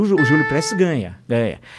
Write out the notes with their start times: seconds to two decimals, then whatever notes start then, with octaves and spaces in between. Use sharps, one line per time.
0.18 A4 A6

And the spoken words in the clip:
O, o Júlio Prestes ganha, ganha.